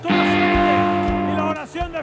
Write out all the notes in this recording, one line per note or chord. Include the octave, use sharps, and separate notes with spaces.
G2 F4